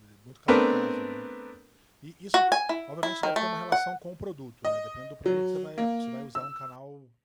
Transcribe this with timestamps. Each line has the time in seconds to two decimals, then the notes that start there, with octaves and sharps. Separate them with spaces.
0.48 A3 B3 C4 D4 A#4 B4
2.34 F#4
2.52 G#5
2.69 E4
3.03 E4
3.23 D#3
3.36 A3
3.72 F#5
4.65 D#5
5.26 F#3
5.78 A#3
6.35 E6